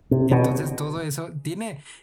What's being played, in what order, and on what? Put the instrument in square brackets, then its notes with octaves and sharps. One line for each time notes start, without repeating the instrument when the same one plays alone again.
[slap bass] C3
B2